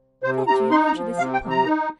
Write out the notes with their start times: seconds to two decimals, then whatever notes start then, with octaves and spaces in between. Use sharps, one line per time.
0.23 C3 C5
0.47 C3 A#5
0.71 D#4 C6
0.87 A#5
0.95 F3
1.18 C3 F5
1.34 G5
1.42 C3
1.50 A#5
1.66 D#4